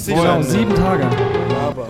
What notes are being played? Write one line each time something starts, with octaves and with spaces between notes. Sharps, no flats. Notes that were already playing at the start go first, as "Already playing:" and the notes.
B2 C5
A#2 A#4
F3 G4
C3 F#4
F3 F#4
G#4
A#2 G4
F3 G#4
B2 C#5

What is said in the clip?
vorher Genau, sieben Tage. Laber.